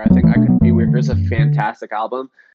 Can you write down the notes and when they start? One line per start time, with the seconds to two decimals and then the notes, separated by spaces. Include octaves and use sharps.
0.06 A3
0.10 E2 F#3 B3
0.23 E3 A3
0.35 B2 A3 D4
0.48 F#3 B3
0.61 F#2 E3 A3
0.87 D3
1.12 F#2
1.38 D3